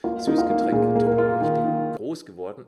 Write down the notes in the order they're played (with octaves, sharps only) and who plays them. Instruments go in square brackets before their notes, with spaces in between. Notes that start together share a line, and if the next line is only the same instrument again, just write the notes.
[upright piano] A#3 [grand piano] F4
[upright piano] A#3 [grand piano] D#4
[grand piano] F4
[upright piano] A#3
[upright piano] A#2 [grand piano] G#4
[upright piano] A#3 [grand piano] G#4
[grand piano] A#4
[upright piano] F4
D#3
D#3